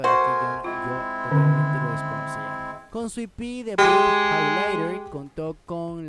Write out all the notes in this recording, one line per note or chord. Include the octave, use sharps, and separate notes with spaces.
A3 F#4 A#4 C5 G#5
G#3 C4 E4 F4
D3 D#3 C#4
G#3 G4